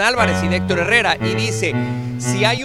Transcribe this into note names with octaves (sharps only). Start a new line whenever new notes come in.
F#2 F#3
C#3
A2
B2
B2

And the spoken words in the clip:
Álvarez y de Héctor Herrera. Y dice, si hay